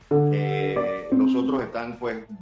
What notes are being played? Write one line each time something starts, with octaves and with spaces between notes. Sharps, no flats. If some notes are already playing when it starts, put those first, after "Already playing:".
D3
D5
C4